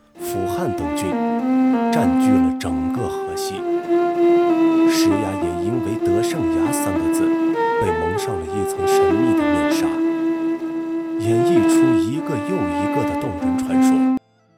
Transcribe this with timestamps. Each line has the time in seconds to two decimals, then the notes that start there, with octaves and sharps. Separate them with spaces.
0.19 F4
0.81 D4
1.12 A#3
1.42 C4
1.73 A#3
2.04 C4
2.65 C4
2.96 G4
3.57 F4
3.88 F4
4.19 F4
4.49 E4
5.11 D4
5.41 F4
5.72 E4
6.02 F4
6.34 E4
6.65 D4
6.96 E4
7.56 A#4
7.88 A4
8.17 G4
8.49 G4
8.79 G4
9.10 E4
9.40 D4
9.71 E4
10.64 E4
11.24 F4
11.56 E4
12.16 D4
13.39 C4
13.70 C4